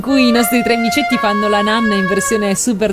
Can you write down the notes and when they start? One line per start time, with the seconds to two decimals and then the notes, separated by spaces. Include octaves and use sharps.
0.09 D5
0.36 F5
1.12 C#5